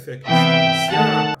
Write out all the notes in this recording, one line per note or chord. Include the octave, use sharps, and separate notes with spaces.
C3 E3 B3 E5 G5
D#3 A3 F#5 A5